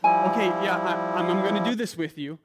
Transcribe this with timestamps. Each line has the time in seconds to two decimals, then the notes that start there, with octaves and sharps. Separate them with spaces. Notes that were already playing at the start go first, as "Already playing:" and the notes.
0.04 F3 G3 E4 G#5